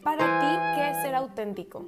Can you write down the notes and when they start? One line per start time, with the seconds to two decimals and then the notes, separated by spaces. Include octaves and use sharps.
0.19 E3 C5 G#5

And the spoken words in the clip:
Para ti, ¿qué es ser auténtico?